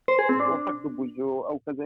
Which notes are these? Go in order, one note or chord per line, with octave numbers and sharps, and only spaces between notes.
C5
G#4
C4
D4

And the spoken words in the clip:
وحطه بوجهه أو كذا.